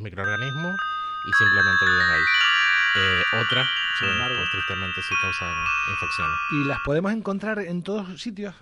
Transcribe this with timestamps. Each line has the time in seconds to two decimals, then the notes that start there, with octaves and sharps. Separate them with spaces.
0.24 D#6 G6
0.79 D#6 G6
1.33 C#6 E6 G6 G#6
1.46 A6
1.60 G6
1.73 G#6
1.87 F#6 A6
1.90 D#6
2.00 A#6
2.14 B6
2.27 D7
2.34 F#7
2.41 D6 F6 F7
2.95 D#6 F#6 F#7
3.49 D6 F#6 G7
3.77 F7
4.03 D#6 F#6 E7
4.57 D#6 G6
5.12 C#6 F6 D#7
5.66 D6 F#6 E7
6.20 D6 F6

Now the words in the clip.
microorganismos y simplemente viven ahí. Eh, otras pues, embargo, pues, tristemente sí causan infecciones. ¿Y las podemos encontrar en todos sitios?